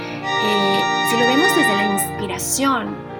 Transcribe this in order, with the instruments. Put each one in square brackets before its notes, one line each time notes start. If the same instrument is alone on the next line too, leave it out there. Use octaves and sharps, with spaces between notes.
[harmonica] G4 A#5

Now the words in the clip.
Eh, si lo vemos desde la inspiración,